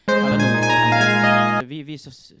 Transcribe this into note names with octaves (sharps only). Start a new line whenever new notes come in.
G#3 C5
A#2
G#5
D#4
G#5
A#5
A#2
F5
G#3 G#5
A#2 D#5